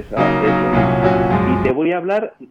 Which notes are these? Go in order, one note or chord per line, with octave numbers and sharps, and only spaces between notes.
C#3 F#3 A#3 D#4
C#3 F#3 A#3 D#4
C2 A#2 F#3 C#4 F#4
C2 A#2 F#3 C#4 F#4
F#2 F3 G#3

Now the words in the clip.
esa, de eso y, y te voy a hablar